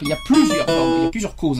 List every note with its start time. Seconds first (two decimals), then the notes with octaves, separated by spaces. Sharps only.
0.05 C#6
0.34 D#4
0.50 D5
0.68 E3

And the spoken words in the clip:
Il y a plusieurs formes, il y a plusieurs causes.